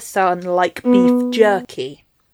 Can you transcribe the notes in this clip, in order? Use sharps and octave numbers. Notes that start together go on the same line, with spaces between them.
B3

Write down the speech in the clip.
sun like beef jerky.